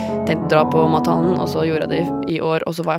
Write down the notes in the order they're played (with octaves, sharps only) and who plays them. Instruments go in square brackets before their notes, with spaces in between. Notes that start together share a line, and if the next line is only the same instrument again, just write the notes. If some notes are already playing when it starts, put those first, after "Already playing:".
Already playing: [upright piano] F#1 [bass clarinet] A3
[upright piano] G#3
E2
D3
[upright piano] F#1 [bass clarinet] B3
[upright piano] G#3
E2
D3
F#1
G#3
E2
D3
[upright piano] E1 [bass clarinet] C#4
[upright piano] A3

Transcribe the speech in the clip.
tenkt å dra på mathallen, og så gjorde jeg det i, år, og så var